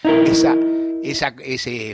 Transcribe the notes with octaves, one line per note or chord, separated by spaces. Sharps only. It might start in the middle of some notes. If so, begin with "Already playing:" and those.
D#4 E4 A#4